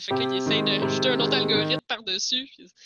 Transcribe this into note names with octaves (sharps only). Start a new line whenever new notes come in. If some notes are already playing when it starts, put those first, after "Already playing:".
C3 G4
D#3 G#3
C3
D#3 G#3
D#3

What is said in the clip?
Fait que là, il essaye de rajouter un autre algorithme par-dessus.